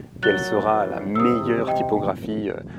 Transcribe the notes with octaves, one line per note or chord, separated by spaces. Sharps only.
A#2 F#3 F#6 A6 G7
F2 E3 F#3
C3 D#6 E6
D#5 G5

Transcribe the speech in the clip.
quelle sera la meilleure typographie, euh,